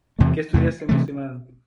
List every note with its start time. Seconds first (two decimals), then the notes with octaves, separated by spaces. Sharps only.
0.19 E2 C3 E3 A3
0.54 E2 C3 E3 A3
0.89 C3 E3 A3